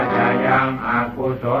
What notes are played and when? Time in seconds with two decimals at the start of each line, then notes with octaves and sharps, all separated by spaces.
0.01 F#4
0.05 B3
0.09 G3
0.13 D#4